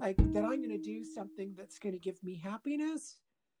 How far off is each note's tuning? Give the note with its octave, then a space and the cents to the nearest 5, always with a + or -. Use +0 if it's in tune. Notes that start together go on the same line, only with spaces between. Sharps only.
D#4 +25